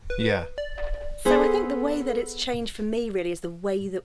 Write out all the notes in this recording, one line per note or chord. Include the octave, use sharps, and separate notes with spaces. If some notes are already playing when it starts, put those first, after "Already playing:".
B4
D5
B3 G#4 A4 C5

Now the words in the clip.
Yeah. So I think the way that it's changed for me really is the way that